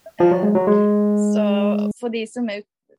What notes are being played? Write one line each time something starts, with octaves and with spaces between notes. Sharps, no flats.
F3
F#3
G#3
F#3
G#3